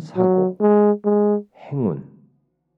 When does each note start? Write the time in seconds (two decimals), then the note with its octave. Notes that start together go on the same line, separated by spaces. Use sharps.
0.16 F#3
0.61 G#3
1.05 G#3